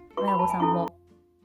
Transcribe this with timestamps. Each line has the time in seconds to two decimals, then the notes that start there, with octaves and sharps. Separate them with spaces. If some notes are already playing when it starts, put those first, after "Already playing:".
0.17 F#4 B4 C#6
0.28 B5
0.39 A5
0.50 G#5
0.60 C#4 E4 A4 C#6